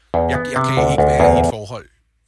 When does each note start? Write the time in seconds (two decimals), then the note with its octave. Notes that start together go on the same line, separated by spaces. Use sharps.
0.14 E2
0.35 B3
0.56 C3
0.77 D2
0.98 D2
1.20 E2